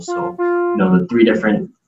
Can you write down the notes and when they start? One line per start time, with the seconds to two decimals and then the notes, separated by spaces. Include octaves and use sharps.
0.08 F4
0.38 F4
0.79 F#3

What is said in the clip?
So, you know, the three different